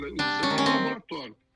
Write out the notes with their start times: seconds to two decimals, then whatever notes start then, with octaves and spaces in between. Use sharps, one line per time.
0.19 G3 D4
0.43 C#4
0.50 D#3
0.58 C#4
0.66 C4